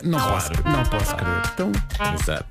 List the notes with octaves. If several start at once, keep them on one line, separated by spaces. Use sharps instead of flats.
C4
F4
D#4
D#4
D4
A#3
G#3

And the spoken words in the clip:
Não Claro. posso, não posso crer. Então, Exato.